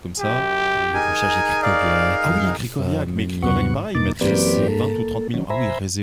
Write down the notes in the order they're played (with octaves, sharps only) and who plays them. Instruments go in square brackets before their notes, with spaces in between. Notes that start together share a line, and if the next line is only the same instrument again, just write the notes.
[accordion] F#2 [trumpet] G4
[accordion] D#4 G#4 A#4 [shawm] G#5
[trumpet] D5 [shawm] F5
[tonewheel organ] D#2 C3 F#3 B3 F#5 C#6
E2 B2 A#3 D#4 D6 A6
E3 A#3 C4 G4 B4 D5
A#3 A4
D#3 F#3 C#4
C5 E5 G#5 A#5 B5